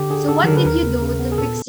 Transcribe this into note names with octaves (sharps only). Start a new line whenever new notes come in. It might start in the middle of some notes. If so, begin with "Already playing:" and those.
Already playing: D3 G4
D3 G#4
D3 A4
F#3 A#4
B4
D#2 A#4
C#3
C#3
B3
G#4
A#2 A4